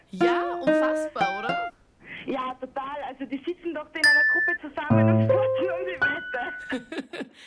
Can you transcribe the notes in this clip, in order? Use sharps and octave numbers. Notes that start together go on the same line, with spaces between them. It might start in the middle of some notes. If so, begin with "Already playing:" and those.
F4
D#4
G5
F5
A6
A2
C5
F#6